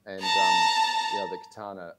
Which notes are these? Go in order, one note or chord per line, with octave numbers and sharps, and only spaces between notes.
A5 A#5